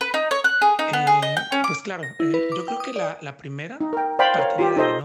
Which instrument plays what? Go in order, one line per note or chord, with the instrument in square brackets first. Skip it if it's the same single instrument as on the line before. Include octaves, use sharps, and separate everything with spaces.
[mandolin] B4
D#4
C#5
F#6
G#4
D#4
B3
G#4
D#5
G5
C#4
D6
[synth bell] A#6
E4
B4
D6
G5
D#6
D5
[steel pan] D#4
A#4 G5
C5 D5 F5 G5 B5
A#4 C#5 F5
F4 G4
D#4 A4 C5 D#5